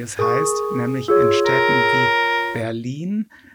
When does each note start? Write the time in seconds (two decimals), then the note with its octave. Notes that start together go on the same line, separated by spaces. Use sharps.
0.19 G#4 A#4 C#6
1.08 F4 G#4 C#5 E6
1.46 A#4